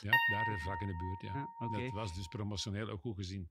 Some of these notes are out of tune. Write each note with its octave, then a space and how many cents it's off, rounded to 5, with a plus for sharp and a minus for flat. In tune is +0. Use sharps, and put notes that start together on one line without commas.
A#5 -10